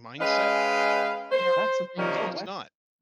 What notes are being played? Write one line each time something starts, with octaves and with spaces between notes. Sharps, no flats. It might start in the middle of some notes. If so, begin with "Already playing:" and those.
G#3 C#4 B4 D#5 F5 G5
C5
C3 D#3 F3 G3 A#3 C#4